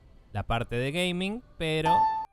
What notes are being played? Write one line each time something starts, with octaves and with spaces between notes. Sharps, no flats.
A5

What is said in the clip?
la parte de gaming, pero